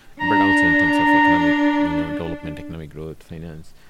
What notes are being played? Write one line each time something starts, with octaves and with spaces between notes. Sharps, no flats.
D4 A#5